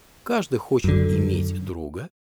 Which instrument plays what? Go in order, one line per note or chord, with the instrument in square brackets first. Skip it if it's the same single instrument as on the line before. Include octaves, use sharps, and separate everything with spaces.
[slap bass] F#2 D3